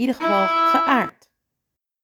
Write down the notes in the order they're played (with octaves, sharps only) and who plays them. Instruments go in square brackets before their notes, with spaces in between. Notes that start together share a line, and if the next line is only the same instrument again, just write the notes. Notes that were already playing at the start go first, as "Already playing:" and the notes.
[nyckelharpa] E4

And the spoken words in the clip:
ieder geval geaard.